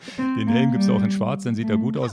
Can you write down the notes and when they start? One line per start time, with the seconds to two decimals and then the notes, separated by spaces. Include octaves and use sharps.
0.18 C4
0.47 A#3
0.76 G3
1.63 A3